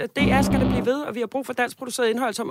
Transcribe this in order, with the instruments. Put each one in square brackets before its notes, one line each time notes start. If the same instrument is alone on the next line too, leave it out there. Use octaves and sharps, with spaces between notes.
[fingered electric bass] B1 A2 G3 C4
B1 A2 G3 C4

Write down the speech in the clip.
det er skal det blive ved, og vi har brug for dansk produceret indhold, som